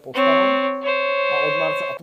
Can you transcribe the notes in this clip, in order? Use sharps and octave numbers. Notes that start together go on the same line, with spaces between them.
C4 C#5
C5 C#5